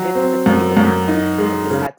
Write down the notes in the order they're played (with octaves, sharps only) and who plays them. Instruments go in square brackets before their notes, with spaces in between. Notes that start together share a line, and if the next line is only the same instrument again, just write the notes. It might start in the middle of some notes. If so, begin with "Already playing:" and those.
Already playing: [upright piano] F#3
C4
F#2
F#2
D#4
G#3
C#3